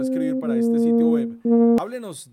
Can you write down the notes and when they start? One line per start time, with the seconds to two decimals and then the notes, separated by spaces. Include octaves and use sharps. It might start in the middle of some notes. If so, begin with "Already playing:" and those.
Already playing: C4
0.43 A#3
1.45 A#3